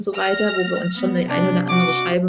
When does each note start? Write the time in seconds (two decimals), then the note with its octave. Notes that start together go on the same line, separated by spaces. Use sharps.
0.14 F6 A#6
0.95 B3
1.29 C3 D4
1.69 F#4 D6